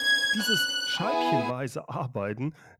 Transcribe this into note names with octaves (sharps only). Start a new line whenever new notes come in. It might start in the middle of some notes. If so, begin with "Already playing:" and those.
Already playing: G#6
F#6
B3 E4 G#4 G#5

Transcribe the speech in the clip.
Dieses scheibchenweise Arbeiten